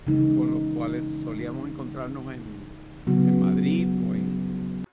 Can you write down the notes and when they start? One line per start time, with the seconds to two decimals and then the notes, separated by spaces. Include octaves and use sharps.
0.07 C#3 E3 G#3 D#4
3.07 C#3 F#3 B3 F#4